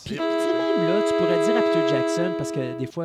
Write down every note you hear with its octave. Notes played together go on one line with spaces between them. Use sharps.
E4 G#4